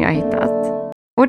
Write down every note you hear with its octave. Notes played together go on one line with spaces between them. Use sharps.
D3 F#3 A3 A#3 C4